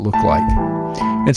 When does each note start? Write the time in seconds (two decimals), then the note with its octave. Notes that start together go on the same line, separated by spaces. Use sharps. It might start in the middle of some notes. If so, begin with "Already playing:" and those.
0.13 A2 A5
0.57 E3 G3
1.00 A2 B5